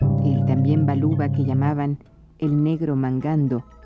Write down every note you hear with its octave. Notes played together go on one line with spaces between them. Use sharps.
G#2 C#3 G3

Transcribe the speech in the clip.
el también baluba que llamaban el negro mangando,